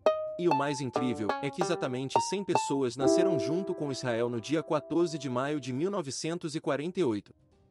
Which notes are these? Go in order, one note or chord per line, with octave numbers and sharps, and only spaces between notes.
D#5
A5
D3
C#4
G3
A#5
A5
E4 G4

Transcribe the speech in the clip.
E o mais incrível é que exatamente 100 pessoas nasceram junto com Israel no dia 14 de maio de 1948.